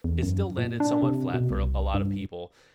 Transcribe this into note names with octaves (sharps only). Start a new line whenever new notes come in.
E2
F#2
A#2
D4
C3
B2
C2
G2